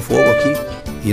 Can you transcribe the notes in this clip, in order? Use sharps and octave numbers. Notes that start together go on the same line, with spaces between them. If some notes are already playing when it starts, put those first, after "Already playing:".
D5